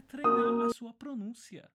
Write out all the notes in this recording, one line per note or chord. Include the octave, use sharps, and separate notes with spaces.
A#3 D#6
A#3